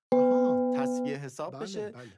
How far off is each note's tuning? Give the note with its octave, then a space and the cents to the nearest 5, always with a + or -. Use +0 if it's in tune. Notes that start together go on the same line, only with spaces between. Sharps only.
B3 +0 B4 +35 G5 +30